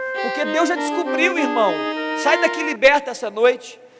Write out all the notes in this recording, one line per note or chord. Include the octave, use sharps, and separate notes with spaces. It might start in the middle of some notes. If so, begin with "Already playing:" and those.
Already playing: C5
G4
D#4
D4 A#4
G#4
C4 G4
G4
D4 G#4
D#4
A#4
F4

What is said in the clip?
Porque Deus já descobriu, irmão. Sai daqui liberta essa noite